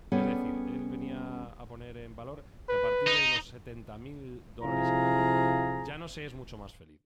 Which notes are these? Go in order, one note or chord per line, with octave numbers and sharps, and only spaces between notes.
G3 B3 C#4 D4 G#4 A4
B4
D#4
C3 F3 E4 G#4 F5 A#5